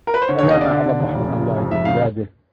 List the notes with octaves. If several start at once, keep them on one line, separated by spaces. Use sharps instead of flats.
A#4
B4
C5
D3 C#5
D#2 C#5
D#5
D3 D5
D3
D3
D#2
F1
C#3
F1
F2
F1 E5
C#3 F5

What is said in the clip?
ألا ما أعظم رحمة الله بعباده